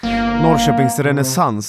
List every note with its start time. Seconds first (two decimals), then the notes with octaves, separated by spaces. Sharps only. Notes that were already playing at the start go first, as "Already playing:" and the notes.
0.03 G1 A#3
1.05 C3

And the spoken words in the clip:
Norrköpings renässans.